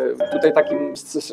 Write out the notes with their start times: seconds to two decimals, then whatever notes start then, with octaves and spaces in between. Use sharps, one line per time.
0.20 D5
0.32 C#4 C#5
0.58 D5
0.70 F4 G#4